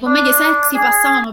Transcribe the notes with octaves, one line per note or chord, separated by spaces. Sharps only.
D4
G#4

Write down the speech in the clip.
commedie sexy passavano